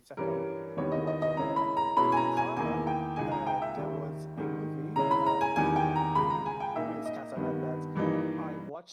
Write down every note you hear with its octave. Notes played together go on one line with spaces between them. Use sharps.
G2 E3 G3 C#4 A#4
D#2 D#3 G3 B3 E4 C#5
D#5
D#5
D#5
C#3 G#3 C#4 E4 A#5
B5
A#5
B2 G#3 C#4 E4 B5
G#5
A#5
G#5
E2 D#3 A#3 E4 G#5
G5
C#2 C#3 G#3 D#4 G#5
A#5
G5
E5
D#2 D#3 G3
G#2 D#3 G3
C#3 G#3 C#4 E4 A#5
B5
A#5
G#5
E2 D#3 G3 G#5
G5
A#5
C#2 C#3 G#3 B5
A#5
G#5
G5
A#2 A#3 D#4 E5
D#5
G2 D#3 G3 B3
G2 E3 G3 A#3 D#4